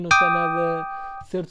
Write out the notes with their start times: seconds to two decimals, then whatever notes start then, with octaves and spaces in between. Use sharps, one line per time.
0.11 G5 D6 D#6